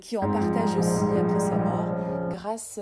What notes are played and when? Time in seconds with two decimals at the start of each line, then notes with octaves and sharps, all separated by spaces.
0.21 G#2 C4
0.40 F3
0.47 G3
0.59 G#3
0.72 F3
0.78 A#1
0.96 G#2 G3
1.08 G#3
1.14 F3
1.20 G3
1.33 G3 G#3
1.52 A#1
1.70 F3 G#3
1.89 C#4
2.07 C#3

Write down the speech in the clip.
qui en partage aussi après sa mort grâce,